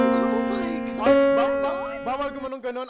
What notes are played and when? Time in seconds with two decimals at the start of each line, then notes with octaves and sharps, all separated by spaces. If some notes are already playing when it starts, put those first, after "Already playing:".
Already playing: A#3 C4
1.06 C#4